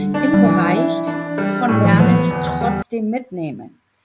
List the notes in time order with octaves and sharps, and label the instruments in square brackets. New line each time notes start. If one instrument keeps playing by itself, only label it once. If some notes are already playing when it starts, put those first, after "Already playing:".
Already playing: [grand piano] D3 [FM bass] G3
[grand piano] D4
[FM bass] G3
[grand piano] E3 [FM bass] F3
[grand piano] E4
[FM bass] E3 [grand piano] D4
[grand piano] G3
[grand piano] A2 [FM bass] F3
[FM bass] F3
E3
[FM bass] F3 [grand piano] B3
[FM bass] E3
[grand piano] E2 [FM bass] D3
[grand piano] G3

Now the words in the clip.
im Bereich von Lernen trotzdem mitnehmen.